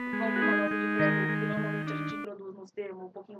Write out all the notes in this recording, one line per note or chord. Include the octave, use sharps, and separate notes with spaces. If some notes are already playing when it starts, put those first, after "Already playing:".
Already playing: B3
G#3
F#4
D#4 G#4
G#3
D#3 A#4
G#3
D#3
D4